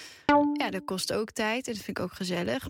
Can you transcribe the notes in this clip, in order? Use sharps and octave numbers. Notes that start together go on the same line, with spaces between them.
D4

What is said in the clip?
Ja. ja, dat kost ook tijd en dat vind ik ook gezellig.